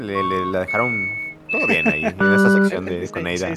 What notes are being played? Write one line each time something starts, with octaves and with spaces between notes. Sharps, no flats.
C#6
C#7
E7
G3 F#6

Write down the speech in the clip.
Le, le- la dejaron todo bien ahí, en esa sección de, con Eida.